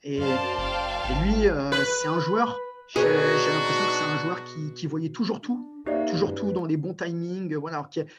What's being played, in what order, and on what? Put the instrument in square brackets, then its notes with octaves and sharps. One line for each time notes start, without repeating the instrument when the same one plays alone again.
[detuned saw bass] F#2 [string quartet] C5 D5 [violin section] F5 A5
[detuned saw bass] F#1 [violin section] F5 G5 A5
[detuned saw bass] G#1
[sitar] B4
[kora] B2 B4 C#5 [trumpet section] D4 D#4 F#4 [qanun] G#4
[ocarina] D4
[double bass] A#3 [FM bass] D#4 [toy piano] G4 C5 D5 [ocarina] E5
[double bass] F#2 [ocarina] B4